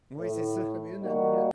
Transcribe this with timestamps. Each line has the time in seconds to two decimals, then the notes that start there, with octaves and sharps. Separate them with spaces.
0.18 A2
1.02 G3 A#3 D#4 F#4